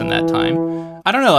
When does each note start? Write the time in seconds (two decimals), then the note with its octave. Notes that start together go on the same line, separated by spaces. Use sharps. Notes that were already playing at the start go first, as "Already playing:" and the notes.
Already playing: E3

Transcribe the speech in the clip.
in that time. I don't know.